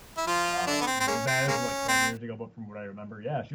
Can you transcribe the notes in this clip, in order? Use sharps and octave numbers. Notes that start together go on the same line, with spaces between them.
E4
F3 F4
D3 D4
B3
C4
C4
G#3 A#3 C#4
C4
G#3 A#3 C#4
C4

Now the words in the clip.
Uh, man, this is like ten years ago, but from what I remember, yeah, she